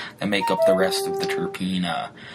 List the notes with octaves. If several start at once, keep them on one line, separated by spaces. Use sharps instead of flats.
A#5
E5
G4